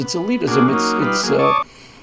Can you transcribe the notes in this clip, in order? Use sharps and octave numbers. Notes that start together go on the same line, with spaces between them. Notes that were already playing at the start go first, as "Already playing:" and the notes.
B3
A#3 D4 F#4 G#4
F#3 A#3 C#4 D#4
G3 D#4 F4 B4
F#3 A#3 G#4
C#5 D5 A5 C#6 D#6